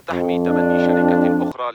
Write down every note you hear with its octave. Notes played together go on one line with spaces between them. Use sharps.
F2
D4